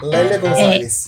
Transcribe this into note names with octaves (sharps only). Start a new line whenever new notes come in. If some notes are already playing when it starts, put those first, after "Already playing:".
A#2 D3
C3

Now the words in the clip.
Lélia Gonzalez.